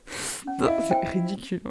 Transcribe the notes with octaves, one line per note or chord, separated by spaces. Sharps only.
C#4
E4 D#5 F5
C5 G5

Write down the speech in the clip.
c'est ridicule.